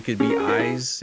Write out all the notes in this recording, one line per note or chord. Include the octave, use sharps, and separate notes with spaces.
C#4 G#4
A#4
G#4
E4 A#4
E4 G#4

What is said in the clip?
could be eyes